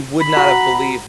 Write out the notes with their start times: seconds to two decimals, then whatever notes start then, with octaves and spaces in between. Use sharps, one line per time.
0.20 B5
0.37 F#4 A#5